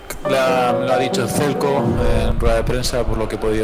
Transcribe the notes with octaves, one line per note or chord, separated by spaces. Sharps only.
G3 D5
A#1 B4
A#2 C#5
B3 F#5
G3
A#1
B3
A#2
B3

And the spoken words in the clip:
la- me lo ha dicho Celco en rueda de prensa, por lo que he podido